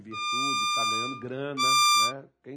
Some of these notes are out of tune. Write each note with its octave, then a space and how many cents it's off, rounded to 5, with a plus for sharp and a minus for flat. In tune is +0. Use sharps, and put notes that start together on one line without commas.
D6 +35
D6 +20